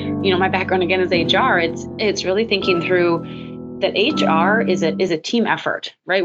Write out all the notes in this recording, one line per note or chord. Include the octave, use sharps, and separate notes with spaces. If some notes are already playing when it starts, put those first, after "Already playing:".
Already playing: G1 G2 D3 A3
F1 E2 C3 F3 B3
E1 E2 B2 B3 D4 E6
G2 D3 G3 C4 E4 E6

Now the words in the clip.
you know my background again is hr it's it's really thinking through that HR is a is a team effort, right?